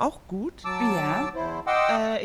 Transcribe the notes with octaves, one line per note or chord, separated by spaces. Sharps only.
F#3 A5 D6 E6
E2 E4 C5
D#5 F#5 G5 C6 D6 E6